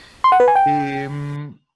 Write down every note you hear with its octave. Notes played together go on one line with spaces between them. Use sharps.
C6
F#5
B4
G#5
G5